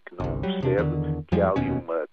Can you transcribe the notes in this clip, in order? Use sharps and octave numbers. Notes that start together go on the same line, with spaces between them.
G1 C2
F#3 G3
E1 C3 D4
E2 D3 D#3
F2 F3 G3 G#3
F1 D#2 B2 C#4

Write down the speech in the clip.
que não percebe que há ali uma